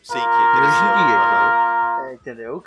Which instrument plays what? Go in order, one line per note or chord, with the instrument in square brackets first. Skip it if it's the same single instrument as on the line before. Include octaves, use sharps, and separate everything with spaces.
[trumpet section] A#3 F4 A#4